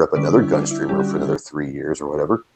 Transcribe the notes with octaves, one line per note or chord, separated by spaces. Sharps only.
D3 G3 C#4 B4 D5
E4
D4
E4
D3 G3 C#4 G4
F#4
E4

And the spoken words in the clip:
up another Gunstreamer for another three years or whatever.